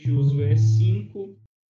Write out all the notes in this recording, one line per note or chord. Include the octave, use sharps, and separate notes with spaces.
B2
C#3
D3
G#2
A2